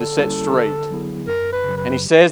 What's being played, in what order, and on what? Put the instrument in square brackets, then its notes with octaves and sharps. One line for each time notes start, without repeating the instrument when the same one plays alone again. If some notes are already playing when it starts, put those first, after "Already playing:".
Already playing: [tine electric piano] D3 [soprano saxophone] A4
[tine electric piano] G3 A#3 C#4 E4
D3
F#3 B3 E4 G#4
[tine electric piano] F#2 [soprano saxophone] A#4
[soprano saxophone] B4
[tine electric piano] C#3 F#3
[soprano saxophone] B4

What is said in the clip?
to set straight. And he says